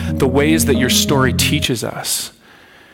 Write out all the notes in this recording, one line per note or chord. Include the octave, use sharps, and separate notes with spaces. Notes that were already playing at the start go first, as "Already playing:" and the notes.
Already playing: F2 A#3 C#5
D#3
F2
A#3
F2
G#3 D#5
G#3
C3
F2
C3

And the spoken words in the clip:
the ways that your story teaches us,